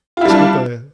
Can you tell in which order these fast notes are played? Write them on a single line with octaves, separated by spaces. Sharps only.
F4 E4 G3 D4